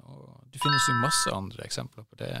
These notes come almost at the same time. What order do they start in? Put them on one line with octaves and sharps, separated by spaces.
B5 E6 G6 A6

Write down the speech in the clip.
Og det finnes jo masse andre eksempler på det.